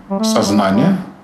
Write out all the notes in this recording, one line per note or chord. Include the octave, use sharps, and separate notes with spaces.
G3
A3
A3
G3
G3